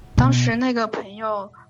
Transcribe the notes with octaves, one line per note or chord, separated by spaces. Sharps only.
B2